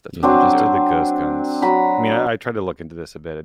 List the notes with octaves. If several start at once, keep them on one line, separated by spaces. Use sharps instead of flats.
F#3 C4 D4
F#3 A#5 B5